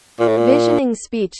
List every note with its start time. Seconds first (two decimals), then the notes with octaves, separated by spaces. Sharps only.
0.20 A#2
0.28 A2
0.38 A#2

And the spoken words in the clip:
visioning speech.